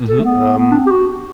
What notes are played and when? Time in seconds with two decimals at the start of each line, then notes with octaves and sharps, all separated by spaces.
0.09 A4
0.19 A3
0.25 B3
0.58 B3
0.71 D4
0.74 C4
0.87 G4
0.91 F#4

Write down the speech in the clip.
Mhm.